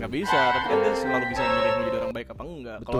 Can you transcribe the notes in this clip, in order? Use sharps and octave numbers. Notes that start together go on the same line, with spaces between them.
F#5 A5 B5 C6 G6
A#3 C4 A4 C5
C4 G5 B6
C5 C#5 A5 A#5 E6 G#6
C5